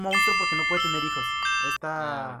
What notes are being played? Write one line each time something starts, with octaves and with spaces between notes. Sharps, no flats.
D6 A6 C7 E7 G7
E6 C7 G7
D6 G6 E7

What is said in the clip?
monstruo porque no puede tener hijos. Esta...